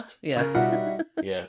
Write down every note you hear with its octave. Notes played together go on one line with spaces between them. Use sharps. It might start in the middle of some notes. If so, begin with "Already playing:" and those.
C#3 A#4
B2 G3 D#4 F4 F#4 E5 F#5